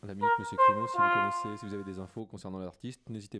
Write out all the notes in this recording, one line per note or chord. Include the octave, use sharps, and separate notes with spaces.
A#4
C5
F4